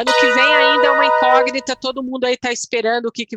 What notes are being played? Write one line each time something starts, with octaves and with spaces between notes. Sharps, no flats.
B4 D#5 A#5